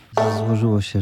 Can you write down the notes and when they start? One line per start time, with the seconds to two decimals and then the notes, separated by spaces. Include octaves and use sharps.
0.17 A3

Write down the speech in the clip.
złożyło się,